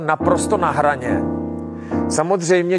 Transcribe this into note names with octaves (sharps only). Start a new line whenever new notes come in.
F2 E3 A#3 D4
F2 E3 A#3 D4
F2 E3 A#3 D4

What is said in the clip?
naprosto na hraně. Samozřejmě,